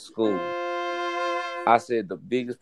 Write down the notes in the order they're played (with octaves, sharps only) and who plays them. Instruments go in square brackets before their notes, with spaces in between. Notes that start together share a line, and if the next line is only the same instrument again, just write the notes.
[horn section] F4 C5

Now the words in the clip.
school. I said the biggest